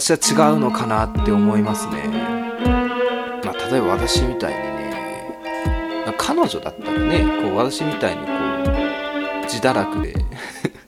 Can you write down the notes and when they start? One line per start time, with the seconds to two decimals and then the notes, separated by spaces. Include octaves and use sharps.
0.23 A3 F5 A#5 D#6
0.70 F5 A#5 D#6
1.17 G#3 F5 A#5 D#6
1.65 A3 F5 A#5 D#6
2.12 A#3 A#4 C#5 F#5
2.59 B3 A#4 C#5 F#5
3.06 A#4 C#5 F#5
3.54 F4 A#4 C#5 F#5
4.01 C5 D#5 G5 A#5
4.48 E4 C5 D#5 G5 A#5
4.95 C5 D#5 G5 A#5
5.43 E4 C5 D#5 G5 A#5
5.90 G#4 C5 F5
6.38 G#4 C5 F5
6.85 D#4 G#4 C5 F5
7.31 G#4 C5 F5
7.79 D4 G4 B4 E5 A5
8.27 C#4 G4 B4 E5 A5
8.74 D4 G4 B4 E5 A5
9.21 G4 B4 E5 A5
9.68 D#4 F5 A#5 D6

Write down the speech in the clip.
私は違うのかなって思いますね。まあ例えば私みたいにね彼女だったらねこう私みたいにこう自堕落で